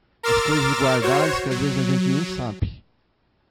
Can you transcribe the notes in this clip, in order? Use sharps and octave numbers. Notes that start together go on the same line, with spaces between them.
A#4 C6 D6 E6 F6 A6
F#4 C5 C#5
F#3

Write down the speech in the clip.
as coisas guardadas que às vezes a gente nem sabe.